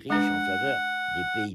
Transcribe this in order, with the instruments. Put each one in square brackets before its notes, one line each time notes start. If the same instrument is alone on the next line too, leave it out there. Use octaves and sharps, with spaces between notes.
[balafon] G#3 D4 B4 [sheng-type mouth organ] F#5